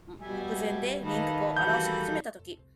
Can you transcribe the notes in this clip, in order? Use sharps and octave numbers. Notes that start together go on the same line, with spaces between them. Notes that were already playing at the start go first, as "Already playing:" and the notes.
B2 G3 E5 G#5
D#3 A#3 A4 B4
E3 G3 F#4 G6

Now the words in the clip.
目前で輪郭を表し始めたとき、